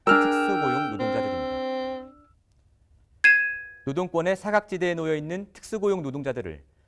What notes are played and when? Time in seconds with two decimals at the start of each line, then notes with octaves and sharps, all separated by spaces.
0.07 D4 G#4 A#4 G5 E6 F6
1.00 C4
3.24 G#6 C7 D#7 E7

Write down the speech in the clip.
특수고용 노동자들입니다. 노동권의 사각지대에 놓여 있는 특수고용 노동자들을